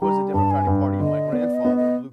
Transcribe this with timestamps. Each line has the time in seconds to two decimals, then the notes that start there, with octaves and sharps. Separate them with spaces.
0.02 G3 A#5
0.34 G2 A5
0.51 G#5
0.67 G2
1.00 D3 D#5
1.32 B3 D5
1.54 D#5
1.65 B3
1.76 D#5